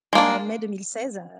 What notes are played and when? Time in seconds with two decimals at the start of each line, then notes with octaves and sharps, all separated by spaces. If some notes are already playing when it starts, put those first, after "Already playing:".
0.13 G#3
0.15 A#3
0.18 D4